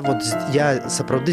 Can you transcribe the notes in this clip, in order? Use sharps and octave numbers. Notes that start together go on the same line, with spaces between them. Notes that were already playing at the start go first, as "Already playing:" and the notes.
G#2 F5
F3 E5
A#3
F3
A#3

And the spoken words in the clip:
вот я сапраўды